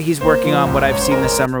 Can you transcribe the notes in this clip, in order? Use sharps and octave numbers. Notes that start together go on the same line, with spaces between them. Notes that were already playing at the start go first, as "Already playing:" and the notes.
A#3 C5
F3
C#2
C#2 C#5
C5
G#3 A#4